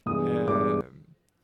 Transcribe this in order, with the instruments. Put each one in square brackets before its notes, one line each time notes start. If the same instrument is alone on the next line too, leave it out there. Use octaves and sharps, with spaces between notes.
[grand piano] G2 E3 G#3 B3 D#6
G2 E3 G#3 B3 D6